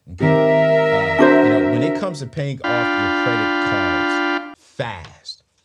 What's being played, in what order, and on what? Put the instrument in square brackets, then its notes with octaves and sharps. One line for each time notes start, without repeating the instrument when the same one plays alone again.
[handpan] D#3 C4 G4 [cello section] A#4 E5
[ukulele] D4 F#4 C5
[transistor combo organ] D4 F4 F5 G5 B5